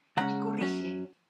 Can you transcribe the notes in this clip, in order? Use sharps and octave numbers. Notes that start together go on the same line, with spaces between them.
C#3 G#3 C#4 F#5 A#5
F#2 F#3 C#4